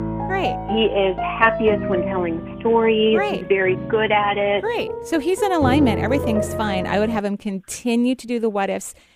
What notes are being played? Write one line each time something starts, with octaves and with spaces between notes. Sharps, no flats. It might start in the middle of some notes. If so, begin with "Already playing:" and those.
Already playing: A1 A2 E3 A3
G#5
F#5
G5
F5
E5
E2 B2 G3 D#5
D5
C#5
D2 C3 D#3
B4
A4
A#4
A#4
B4
F1 F2 C#3 E3 A4
A#4
A4
B4
D5
D#5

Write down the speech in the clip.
Great. He is happiest when telling stories. Great. He's very good at it. Great. So he's in alignment. Everything's fine. I would have him continue to do the what ifs.